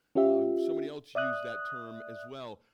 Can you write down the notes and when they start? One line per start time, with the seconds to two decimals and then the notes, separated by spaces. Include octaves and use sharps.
0.15 C#4 F4 G4 E5
1.15 D5 E5 D#6 F#6